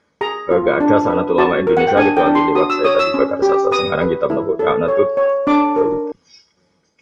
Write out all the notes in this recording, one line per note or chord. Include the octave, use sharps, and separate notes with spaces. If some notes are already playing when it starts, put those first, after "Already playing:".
G#4 A#5
F4
D4
B4
F#4 A5
A#4
F#5
G5
D4 G#5
G5
D4
C6
F#4 D#6
E6
C#5 D#6
E6
C#4
G4
B4 D#6
B4
E4
A4
C#5
C#5
D4 D6
A#4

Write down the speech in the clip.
Eh, gak ada sanat ulama Indonesia kecuali lewat saya tapi Bakar Sato sekarang kita menebuk ya natut Tolib.